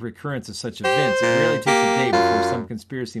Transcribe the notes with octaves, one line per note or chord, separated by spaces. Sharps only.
G4 C5
A#2
A#3 G4
F#2 F4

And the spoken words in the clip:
recurrence of such events, it rarely takes a day before some conspiracy